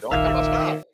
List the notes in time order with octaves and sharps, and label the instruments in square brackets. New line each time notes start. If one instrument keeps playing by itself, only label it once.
[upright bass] D#1 A#1 [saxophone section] A#2 D5 E5 [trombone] D#3 [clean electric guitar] F5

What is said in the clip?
Don't come up in here.